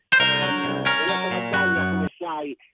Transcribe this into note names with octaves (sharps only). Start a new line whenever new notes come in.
C5
C2 A#4
F#3
C2
C#4 A#4
F#3
A#2
F#2 F#4
F#2